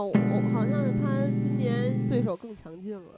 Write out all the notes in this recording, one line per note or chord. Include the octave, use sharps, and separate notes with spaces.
B2 D3 D#3 F3 G3 G#3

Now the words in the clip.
我我好像是他今年对手更强劲了。